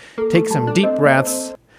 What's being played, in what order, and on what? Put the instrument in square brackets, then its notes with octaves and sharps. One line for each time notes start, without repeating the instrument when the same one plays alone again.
[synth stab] A#3 [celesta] A4
[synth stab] A3
[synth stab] G3 [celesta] A5
[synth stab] D4
[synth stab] C4 [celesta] D#5
[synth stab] A#3
[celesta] C5
[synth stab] C4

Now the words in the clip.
Take some deep breaths.